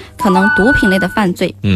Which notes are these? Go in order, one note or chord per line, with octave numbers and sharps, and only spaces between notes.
B5
D6
A5
F#6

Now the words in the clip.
可能毒品类的犯罪嗯。